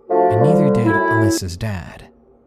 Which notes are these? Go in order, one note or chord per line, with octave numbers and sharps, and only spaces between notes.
F3 A3 D4 F4 F#4
D3 F3 G3
F#2 A2 E4